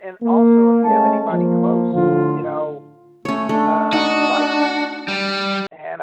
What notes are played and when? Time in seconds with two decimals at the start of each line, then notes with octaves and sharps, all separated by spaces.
0.22 A#3
0.85 G#3 A3 C#4 A5
1.31 F3 A#3
1.95 A2 D3 F4
3.25 A3 C#4 C#5
3.49 A3 D4
3.93 D#4 F#4
5.08 G3